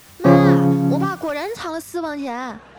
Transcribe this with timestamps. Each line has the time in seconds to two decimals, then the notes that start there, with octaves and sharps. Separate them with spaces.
0.25 C#3 F3 C#4